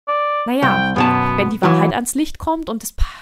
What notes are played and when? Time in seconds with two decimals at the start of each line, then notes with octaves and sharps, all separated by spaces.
0.08 D5
0.62 C2 G5
0.96 F#2 B2 B3 A5
1.63 E3 F#3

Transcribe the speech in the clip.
naja, wenn die Wahrheit ans Licht kommt und es